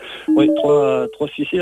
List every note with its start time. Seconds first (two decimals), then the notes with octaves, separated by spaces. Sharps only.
0.28 D#4
0.38 D#4
0.48 D5
0.58 E5
0.69 A4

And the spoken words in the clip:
oui, trois, trois suicides.